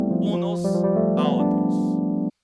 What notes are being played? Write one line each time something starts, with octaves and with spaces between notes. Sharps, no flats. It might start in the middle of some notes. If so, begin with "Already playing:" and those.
Already playing: G3 A3 B3 C4 E4
F3
F3
G3
F3
G3
A3
B3
D4